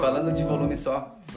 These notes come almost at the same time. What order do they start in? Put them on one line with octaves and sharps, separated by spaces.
E4 D#3 C#4 E3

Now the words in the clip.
Falando de volume só,